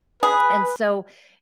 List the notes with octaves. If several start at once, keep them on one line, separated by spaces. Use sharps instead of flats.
G#4 B4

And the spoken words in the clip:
And so